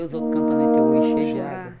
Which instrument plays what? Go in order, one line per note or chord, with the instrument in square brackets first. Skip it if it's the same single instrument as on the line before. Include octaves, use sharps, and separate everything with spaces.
[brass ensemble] A#3 D#4